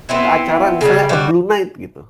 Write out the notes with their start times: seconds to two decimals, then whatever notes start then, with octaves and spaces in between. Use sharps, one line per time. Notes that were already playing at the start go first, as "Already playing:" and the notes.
0.09 B3 C4 E4
0.81 C#3 G3
1.09 G3 F#4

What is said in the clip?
ke acara misalnya a blue night gitu.